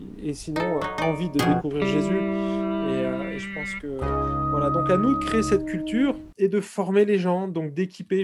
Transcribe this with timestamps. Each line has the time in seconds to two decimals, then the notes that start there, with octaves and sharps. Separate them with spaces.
0.56 D#4 A4
0.81 F#3 D#4
0.98 D#4 D5
1.39 F2 B2 G#4
1.82 G3 E4
4.01 C#2 C#3 D#4 D#5 D#6